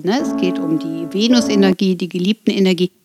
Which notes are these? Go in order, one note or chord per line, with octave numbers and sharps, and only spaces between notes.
A3 C#4
D4
A3 C#4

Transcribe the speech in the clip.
Ne? Es geht um die Venus-Energie, die geliebten Energie.